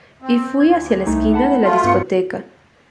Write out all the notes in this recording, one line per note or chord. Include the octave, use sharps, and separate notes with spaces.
C4
D2 G#6
C2 A3 D#4
F#5 A5 B5
A3 F4
G2 B3 C#7